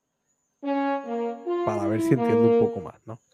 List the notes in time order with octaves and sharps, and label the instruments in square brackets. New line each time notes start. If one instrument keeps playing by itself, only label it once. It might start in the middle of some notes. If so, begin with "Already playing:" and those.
[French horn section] C#4
A#3
F4
E4
A#3